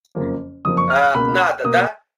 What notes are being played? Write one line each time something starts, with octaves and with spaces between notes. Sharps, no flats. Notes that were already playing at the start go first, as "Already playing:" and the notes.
F#1 F2 C#3 F3 A#3
F#1 F2 C#3 F3 A#3 D#6
C#6
F6
F#6
C#2 B2 A#3 B5
B2 A#3 D#6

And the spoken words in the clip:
э, надо, да?